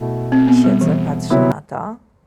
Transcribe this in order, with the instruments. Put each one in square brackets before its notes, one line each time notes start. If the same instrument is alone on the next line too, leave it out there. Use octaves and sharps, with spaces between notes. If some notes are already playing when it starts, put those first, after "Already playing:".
Already playing: [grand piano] B2 A3 E4
[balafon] C4
B3
G3
E3
[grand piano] C3 F#3 B3 E4